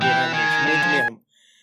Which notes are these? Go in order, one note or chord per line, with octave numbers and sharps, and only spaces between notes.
E3 G5
D#3 G#5
D3
F3